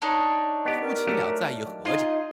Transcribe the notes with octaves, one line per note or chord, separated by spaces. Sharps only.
D4 D#4 C#5
B3 G4 D#5
A#4
F#3 A3 G4
D#4 F4 G#4 D#5